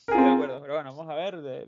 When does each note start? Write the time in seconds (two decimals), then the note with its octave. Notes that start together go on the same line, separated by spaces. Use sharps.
0.08 A#4
0.11 G#4
0.15 F4
0.18 C4